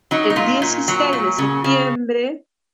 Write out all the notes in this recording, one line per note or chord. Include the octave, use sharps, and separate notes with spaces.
F#3 D#4
D#4
A#2 F4
A#2
F#3
A#2
C#3
C#3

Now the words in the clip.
el 16 de septiembre,